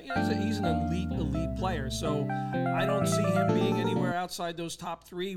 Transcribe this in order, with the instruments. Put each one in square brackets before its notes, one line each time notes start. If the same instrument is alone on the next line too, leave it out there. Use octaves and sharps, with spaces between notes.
[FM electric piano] F5
G2 F3 A3 D4 G5
E2 E3 A#3 D4 F5
C2 A#2 G3 C4
E5
C2 A#2 A3
C3 G3 D4 E5
G5
C3 F3 C4 G5
F5
E5
D5
A2 E3 G3 E5
E5
D5
F5
A#2 F3 A3 D4 A4
G4
A4
A#4
C3 F3 A#3 D4